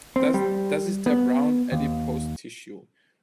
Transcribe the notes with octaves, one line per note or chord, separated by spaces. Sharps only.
C4
G3
B3
D#2